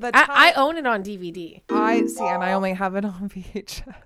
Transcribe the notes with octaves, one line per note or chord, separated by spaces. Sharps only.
A3 B3 C#4 E4 G4 A#4
C5 F5 G5 A5 A#5 D#6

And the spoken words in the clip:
The I, time- I own it on DVD. I see, and I only have it on VHS.